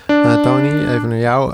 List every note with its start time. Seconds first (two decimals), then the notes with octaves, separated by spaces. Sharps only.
0.09 D4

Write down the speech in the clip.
Uh, Tony, even naar jou.